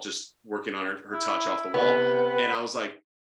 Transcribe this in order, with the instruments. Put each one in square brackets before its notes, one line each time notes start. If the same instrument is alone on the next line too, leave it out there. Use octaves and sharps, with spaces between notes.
[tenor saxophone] E4
[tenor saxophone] C3 [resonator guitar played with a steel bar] B3
[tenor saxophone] B4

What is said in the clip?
just working on her, her touch off the wall. And I was like,